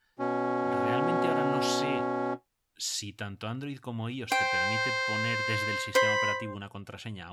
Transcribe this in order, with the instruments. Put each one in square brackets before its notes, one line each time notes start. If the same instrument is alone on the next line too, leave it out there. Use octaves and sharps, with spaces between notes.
[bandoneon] B2 C#4
[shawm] C5 [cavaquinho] G5
[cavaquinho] C5 C6 [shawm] B5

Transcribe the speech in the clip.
realmente ahora no sé si tanto Android como iOS te permite poner desde el sistema operativo una contraseña a